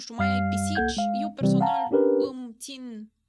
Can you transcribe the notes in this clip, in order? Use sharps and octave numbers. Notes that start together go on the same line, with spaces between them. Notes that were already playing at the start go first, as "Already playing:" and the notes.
F#2 G3 F5 F6 C7
C2 A#3 A4 F#5 G6 G#6
G#3 F5
C3 E3 G3 C4
F5 F#5 A5 A#5
C#4 D4 G4 A#4 B4